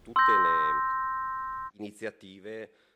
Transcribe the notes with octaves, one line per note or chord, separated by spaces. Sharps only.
C6 E6 G6 A#6